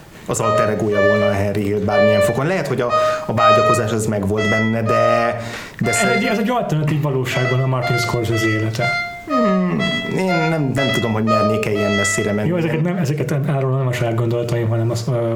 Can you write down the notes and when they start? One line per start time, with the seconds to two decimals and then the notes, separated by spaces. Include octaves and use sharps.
0.43 D#5
0.92 D5
1.91 D5
2.90 D#5
3.38 D#5
4.38 E5
4.87 D#5
5.85 F5
7.32 E5
7.83 F5
8.32 E5
8.81 F5
9.30 D#5
9.80 E5
10.28 F5
10.77 E5
11.27 D#5
11.76 E5